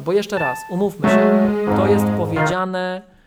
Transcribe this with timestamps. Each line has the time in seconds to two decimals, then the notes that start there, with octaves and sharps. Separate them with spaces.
0.37 A5
1.04 F#3 G#3 A3 E5
1.67 F2 G#2
2.36 D#3 F4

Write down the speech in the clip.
Bo jeszcze raz, umówmy się, to jest powiedziane